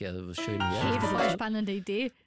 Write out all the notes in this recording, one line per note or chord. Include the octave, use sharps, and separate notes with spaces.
E4
G5 A#5 F6 F7
G2 A#2
D#4 D5 B5
C#4 F#4 B4 D5 E5 F5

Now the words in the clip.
äh, schön Hey, herrichtet. voll und, so. spannende Idee.